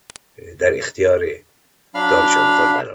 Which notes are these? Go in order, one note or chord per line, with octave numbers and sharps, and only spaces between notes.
F#3 D4 F5 B5 F6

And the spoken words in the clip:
در اختیار دانش آموزان قرار